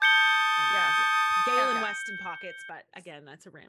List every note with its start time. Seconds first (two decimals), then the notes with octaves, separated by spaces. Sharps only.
0.02 A5 D#6 G6 C#7 G7